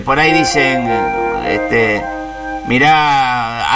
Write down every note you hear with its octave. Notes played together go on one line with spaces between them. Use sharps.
F4 C5 G5
F4 C5 F5
F5
F4 A#4 G5
F4 A#4
D#4 C5 F5
D#4 C5
A#5
D#4 C5 G5
D#4 C5